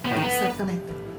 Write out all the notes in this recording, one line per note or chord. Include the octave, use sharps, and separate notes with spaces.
B3
A2
D#3
B3